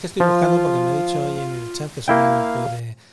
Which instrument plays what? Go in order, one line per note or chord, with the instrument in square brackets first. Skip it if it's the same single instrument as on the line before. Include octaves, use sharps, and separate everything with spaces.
[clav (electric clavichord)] F3 [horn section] F4
[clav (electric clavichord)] A#3 E4 G5 [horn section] F5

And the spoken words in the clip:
que estoy buscando porque me ha dicho hoy en el chat que Sonia no puede